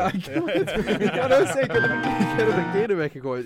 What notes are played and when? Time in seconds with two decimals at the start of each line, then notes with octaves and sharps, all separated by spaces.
1.74 B2 A#3 D#4 C6 G6
2.03 B4 G5 A5
2.49 F3 A4 A#4 F#5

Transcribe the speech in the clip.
Ja, ik heb het. Ik had het zeker. Ik heb de, ik heb de verkeerde weggegooid.